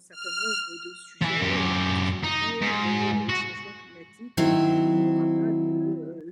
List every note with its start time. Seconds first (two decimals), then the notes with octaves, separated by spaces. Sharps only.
0.10 F6
1.22 E3 F3
1.41 F#2 G4
2.23 D#4
2.61 G#2
3.29 F#4
4.37 D#3 F#3 C4 E4